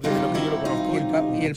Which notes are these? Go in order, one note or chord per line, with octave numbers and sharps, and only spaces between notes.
F#2 D#3 G3 C4 D#4 F4
E4 F#4
D#4 F4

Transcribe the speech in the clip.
desde lo que Y- yo lo conozco. Y el, tú, pa- y el